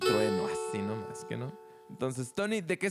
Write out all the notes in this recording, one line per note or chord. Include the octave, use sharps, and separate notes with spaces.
F#4 A4